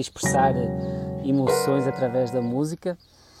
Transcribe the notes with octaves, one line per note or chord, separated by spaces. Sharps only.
E1 C#3 F#3 C#4 A#6
A#4 B4 D5 F#5 C6